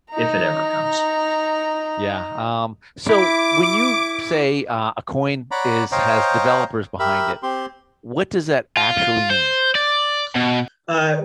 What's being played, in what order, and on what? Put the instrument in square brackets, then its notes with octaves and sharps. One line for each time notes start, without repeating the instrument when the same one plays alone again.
[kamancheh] D#4 A#5
[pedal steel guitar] E4 [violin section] D6
[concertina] C#5 D5 F#5 A#5 B5 D6
C5 C#5 D#5 F5 G5 A#5
G4 A#4 E5 B5
C4 G4 C6
[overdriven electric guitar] F4
C5
D5
B2